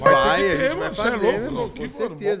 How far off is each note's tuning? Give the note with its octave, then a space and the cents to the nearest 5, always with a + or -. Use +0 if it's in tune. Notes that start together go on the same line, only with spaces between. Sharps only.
C#5 -30